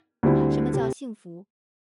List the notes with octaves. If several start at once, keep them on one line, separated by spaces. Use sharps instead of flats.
D2 D3 G3 C4 E4
C3